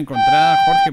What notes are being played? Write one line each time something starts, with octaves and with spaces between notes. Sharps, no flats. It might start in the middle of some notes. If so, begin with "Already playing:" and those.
G5